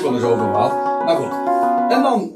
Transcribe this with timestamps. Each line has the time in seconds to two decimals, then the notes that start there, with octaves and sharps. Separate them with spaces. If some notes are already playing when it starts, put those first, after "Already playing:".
Already playing: D#4 F#4
0.08 B3
0.23 C#4
0.39 C#4
0.54 C#4
0.70 C#4
0.86 C#4
1.00 B4
1.16 F#4
1.31 C#4
1.46 F4
1.62 B3
1.78 B3
1.93 D4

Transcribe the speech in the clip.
wel eens over gehad. Maar goed. En dan